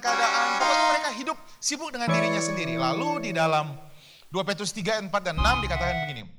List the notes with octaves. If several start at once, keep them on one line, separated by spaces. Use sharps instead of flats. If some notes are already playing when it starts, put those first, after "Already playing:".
G3 C#4 F#4
D#4 F5 C6
E3 E4 C#5 D5 C#7
C2 C#3 G#5 C6 D#6
E5 F#5